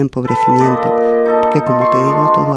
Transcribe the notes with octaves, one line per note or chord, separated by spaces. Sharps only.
A4 B4
A#2 D5 D#5
D#4 A4 D#5
F4
C6 C#6
G#3 D4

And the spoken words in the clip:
empobrecimiento, porque como te digo, todo